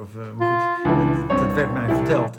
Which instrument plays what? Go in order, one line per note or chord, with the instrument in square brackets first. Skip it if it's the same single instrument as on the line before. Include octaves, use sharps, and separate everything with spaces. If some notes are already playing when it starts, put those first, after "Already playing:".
[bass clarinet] F4
[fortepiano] C#2 E3 [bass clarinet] D4
[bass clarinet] C2 [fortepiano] G2 C4 C#5
[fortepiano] C2 E4 [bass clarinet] C3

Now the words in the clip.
Of, eh, maar goed, dat werd mij verteld.